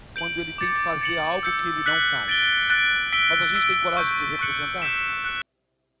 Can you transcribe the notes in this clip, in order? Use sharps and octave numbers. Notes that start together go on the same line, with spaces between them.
G6 D7 F#7
D6 A6 C#7
A6 C#7 F#7
E6 G6 C#7
F#6 B6 F#7
A6 D7 G7
F#6 A6 D7
E6 B6 D7 G7
E6 B6 D7 G7
C#6 G6 D7
C#6 F#6 C#7 F#7
E6 G6 B6 E7
F#6 C#7